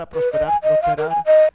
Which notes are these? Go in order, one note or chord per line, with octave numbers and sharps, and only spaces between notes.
B4
D#5
G#5
D#5
F5
A#4
G#5
D#5